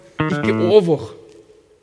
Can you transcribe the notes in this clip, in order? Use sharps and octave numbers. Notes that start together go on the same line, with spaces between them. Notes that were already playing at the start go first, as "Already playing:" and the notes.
D#3
D3
A2